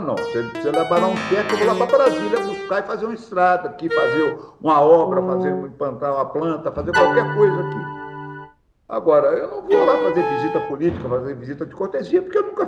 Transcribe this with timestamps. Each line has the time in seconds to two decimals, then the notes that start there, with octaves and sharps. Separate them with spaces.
0.17 A#4
0.55 E4
0.74 F#5
0.97 A3
1.16 G#1
1.49 G#2
1.62 F#3
1.89 A#4
2.06 D#4
2.36 G4
3.90 A#4
5.04 F#3
6.93 D3 G4 A5 B5 F#6
9.70 D#4 B4
10.17 A4 G#5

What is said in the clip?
Não. Se você levar um cheque, eu vou lá para Brasília buscar e fazer uma estrada aqui, fazer uma obra, fazer implantar uma planta, fazer qualquer coisa aqui. Agora, eu não vou lá fazer visita política, fazer visita de cortesia, porque eu nunca